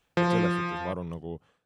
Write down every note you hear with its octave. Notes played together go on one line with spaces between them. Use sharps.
F3